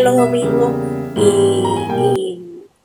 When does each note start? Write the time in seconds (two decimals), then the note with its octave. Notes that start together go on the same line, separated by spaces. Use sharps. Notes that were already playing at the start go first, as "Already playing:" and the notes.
Already playing: B2 G3 B3
0.18 E5
0.42 E2 C#3 G3 A#3
1.16 G#2 E3 G3 B3
1.64 A#5
1.76 G#5
1.89 B2 G3 A#3 G5